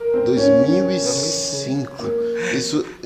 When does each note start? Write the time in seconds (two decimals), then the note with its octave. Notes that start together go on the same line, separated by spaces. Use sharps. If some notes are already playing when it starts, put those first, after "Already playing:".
Already playing: A#4
0.14 C4
0.37 C#4
0.60 C#4
2.00 A#3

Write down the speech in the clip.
2005. Isso,